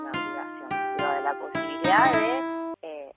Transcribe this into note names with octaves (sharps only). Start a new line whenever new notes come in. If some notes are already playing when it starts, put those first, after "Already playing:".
Already playing: D#4
F4
G4
F4
E4
D#4
E4
D#4
E4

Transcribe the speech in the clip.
una obligación, digo, de la posibilidad de eh,